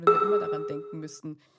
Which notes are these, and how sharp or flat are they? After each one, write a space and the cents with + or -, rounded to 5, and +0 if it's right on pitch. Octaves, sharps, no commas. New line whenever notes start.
G#4 +0 E6 +0